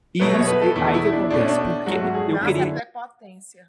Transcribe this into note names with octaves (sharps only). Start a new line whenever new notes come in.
B2 F#3 A3 B4
C#5
B4
A4
E2 B2 A3 E4
E4
D4
B2 A3 D4
C#4
D4
G#2 F#3 A3 F#4
G#4
F#2 D3 F#3 E4